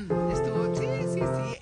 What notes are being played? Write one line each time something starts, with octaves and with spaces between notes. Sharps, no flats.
F3 G#4
C3 A4
F3 A4
C3
F3
C3 A#4